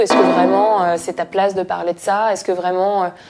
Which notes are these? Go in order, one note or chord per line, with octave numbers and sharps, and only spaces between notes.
C4 E4 B4